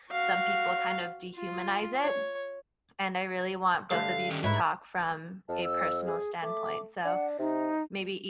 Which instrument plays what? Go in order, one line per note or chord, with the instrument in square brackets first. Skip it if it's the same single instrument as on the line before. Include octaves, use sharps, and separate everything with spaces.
[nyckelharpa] F#4 F5
F4
C#5
[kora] G2 D3 A3 [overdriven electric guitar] F5
[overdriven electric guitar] D#3 C#4
[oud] G#2 [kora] E4 B4 C#5 [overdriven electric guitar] E5
[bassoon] F2 [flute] A5
[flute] E6
G#4
[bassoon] A3 [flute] D6
[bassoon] D4 [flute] F#5
[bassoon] C3 [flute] D#4